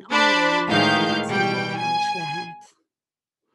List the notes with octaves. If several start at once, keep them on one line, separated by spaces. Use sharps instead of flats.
D4 C5 D5 A5 B5
A2 D#3 E3 G#3 F5 G6
B2 G3 G5
G#5